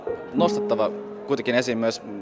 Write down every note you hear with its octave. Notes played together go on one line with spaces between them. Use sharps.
A#4
G#3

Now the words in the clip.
nostettava kuitenkin esiin myös